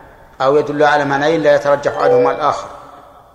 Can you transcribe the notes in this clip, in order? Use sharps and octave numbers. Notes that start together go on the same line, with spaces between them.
A4
G5
B4
D#5
D5